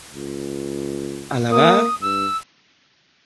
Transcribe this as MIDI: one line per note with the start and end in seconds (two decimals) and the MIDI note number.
0.14 1.31 37
1.51 1.85 58
1.51 1.95 87
2.01 2.26 43
2.01 2.37 88